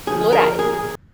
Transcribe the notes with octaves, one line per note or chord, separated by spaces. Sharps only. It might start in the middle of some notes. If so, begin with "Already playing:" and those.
D2 D3 F3 G#4
A#4
G#4